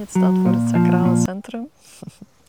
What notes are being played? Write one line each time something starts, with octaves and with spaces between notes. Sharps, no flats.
F#3
A#2
F3
A#2